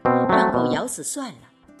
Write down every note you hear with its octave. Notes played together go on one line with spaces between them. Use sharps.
B2 C4
F#3 A3
B2